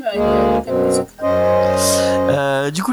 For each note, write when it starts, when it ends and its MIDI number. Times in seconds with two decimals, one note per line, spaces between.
0.15 0.58 38
0.15 0.58 56
0.15 0.58 58
0.15 0.58 68
0.66 1.00 42
0.66 1.00 47
0.66 1.00 60
1.22 2.33 42
1.22 2.33 61
1.22 2.33 72
1.22 2.33 75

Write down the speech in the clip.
mais avec euh, comme du sucre. Euh, du coup,